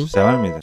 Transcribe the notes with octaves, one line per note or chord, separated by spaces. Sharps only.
B4 E5 B5